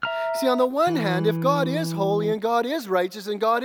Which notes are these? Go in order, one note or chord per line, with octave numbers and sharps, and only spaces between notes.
E5 A#5 F6
E3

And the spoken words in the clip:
See, on the one hand, if God is holy and God is righteous and God